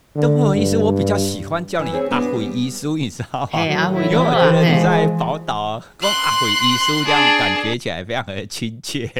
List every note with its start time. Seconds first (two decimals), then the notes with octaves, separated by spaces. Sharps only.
0.15 D3
0.55 G2
1.79 E3
1.92 C4 G#4 C#5
2.11 B3 D4 F#4 B4
2.35 G3
3.66 A2 D#3 F#3
3.95 E3 E4
4.33 D#3 E3 G4 C5
4.68 F3 G#3
6.01 C6 F#6
7.05 D4 G#4